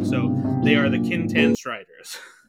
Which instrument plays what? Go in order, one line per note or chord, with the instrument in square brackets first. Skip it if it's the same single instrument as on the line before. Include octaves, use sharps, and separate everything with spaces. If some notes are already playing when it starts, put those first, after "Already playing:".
Already playing: [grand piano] G#2 B2 [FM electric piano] F#3 B3 D4 F4
[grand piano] C3
C#3
C3
[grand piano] A#2 [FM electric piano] F#3 A#3 D4 F#4
[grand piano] A#2
G#2
[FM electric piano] A#3 C#4 F4 G#4 B4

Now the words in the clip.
So they are the Kintan Striders.